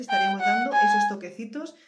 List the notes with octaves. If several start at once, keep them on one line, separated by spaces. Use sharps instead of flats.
G5
F#5
G#5